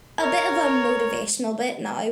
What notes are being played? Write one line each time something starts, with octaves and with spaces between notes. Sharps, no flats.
A#4 C#5